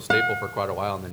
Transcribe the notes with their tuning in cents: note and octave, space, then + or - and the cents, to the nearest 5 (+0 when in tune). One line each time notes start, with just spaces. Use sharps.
F#5 -45